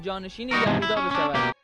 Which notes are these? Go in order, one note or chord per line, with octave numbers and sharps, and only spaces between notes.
G3 D#4 F#4 A#4
E2 G#2 C3 F3 G#3
E4
C#4
C#4 D4
B2 A#3 G4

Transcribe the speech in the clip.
جانشین یهودا بشود